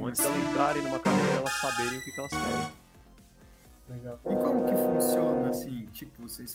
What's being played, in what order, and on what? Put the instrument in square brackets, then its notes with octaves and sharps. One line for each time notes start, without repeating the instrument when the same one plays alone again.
[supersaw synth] D4 E4
E4
D3 F#3 G3 B3 A#4 C5
G#5 D#6 F6 G6 A6
B6
D#2 F#5 C#6
[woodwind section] B2 D#3 F3 B3